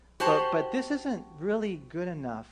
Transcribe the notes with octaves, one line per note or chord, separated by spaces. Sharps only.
F#4 G4 C5 A5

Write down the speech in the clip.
but, but this isn't really good enough.